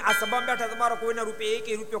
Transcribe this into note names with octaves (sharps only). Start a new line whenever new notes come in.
F6 G6 G#6 B6 D7 G7